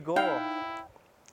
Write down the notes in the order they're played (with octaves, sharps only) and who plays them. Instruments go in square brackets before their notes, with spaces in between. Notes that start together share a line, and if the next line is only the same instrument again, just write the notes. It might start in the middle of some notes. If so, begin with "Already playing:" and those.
[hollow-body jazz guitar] D#4 B5 [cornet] E4 [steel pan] F5 [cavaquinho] G5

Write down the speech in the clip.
go